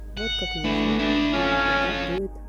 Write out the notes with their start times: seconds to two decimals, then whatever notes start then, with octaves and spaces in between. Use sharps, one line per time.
0.17 F#5
0.65 E3 A3 D4
0.99 D4 E5
1.34 C#4 F4 A4